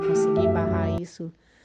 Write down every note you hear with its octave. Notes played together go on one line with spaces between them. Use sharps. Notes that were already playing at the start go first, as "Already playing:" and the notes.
Already playing: E3 G4
A3
F#2 E5
F#2